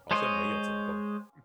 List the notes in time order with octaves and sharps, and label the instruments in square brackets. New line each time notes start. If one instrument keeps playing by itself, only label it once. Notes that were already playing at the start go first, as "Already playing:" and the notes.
[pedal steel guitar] G#3 C5 C#5 D#5